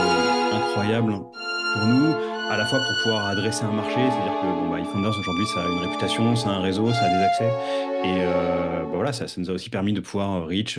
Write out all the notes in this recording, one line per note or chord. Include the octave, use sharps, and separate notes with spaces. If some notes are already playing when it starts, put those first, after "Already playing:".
Already playing: B3 F4 G#4 F6
A3 F4 A4 F6
F#6
A3 D4 G#4
D6
A3 D4 G#4
F5
C#4 F#4 A4 C#5
C#5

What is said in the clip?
incroyable pour nous, à la fois pour pouvoir adresser un marché, c'est-à-dire que bon bah eFounders aujourd'hui ça a une réputation, ça a un réseau, ça a des accès, et euh, bah voilà ça, nous a aussi permis de pouvoir reach.